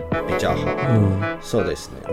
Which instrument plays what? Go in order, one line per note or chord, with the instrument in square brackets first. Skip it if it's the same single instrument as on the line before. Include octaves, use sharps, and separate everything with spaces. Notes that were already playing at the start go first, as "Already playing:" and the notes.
[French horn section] B2 A3 D4 [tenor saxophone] E3
[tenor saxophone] F#3
F#3
F#3
F#3
E3
E3
C#3